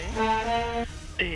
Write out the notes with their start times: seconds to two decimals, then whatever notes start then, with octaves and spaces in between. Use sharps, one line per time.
0.17 A3
0.46 A#3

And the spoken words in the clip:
¿eh?